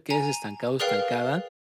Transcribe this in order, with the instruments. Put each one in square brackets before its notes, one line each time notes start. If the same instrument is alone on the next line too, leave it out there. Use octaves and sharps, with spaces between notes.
[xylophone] G#5 A#5
G#4 A#4 B4 D5 F5 G5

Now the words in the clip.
quedes estancado, estancada,